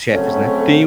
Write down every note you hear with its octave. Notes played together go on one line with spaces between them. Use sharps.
F2 C#3 F#3 A3 C4 C#4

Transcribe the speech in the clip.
chefes, né? Tem